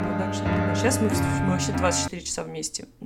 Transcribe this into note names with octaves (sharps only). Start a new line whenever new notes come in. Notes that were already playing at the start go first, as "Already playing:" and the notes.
Already playing: G2 F3 G#3
G2 F3 G#3
F2 C#3 F3
F2 C#3 F3